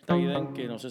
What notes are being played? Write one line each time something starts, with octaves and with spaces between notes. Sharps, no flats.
F3
C#3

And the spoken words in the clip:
Tairen que no se